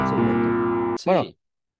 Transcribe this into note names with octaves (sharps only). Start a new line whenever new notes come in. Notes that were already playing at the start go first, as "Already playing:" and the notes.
Already playing: C2 D6
A#2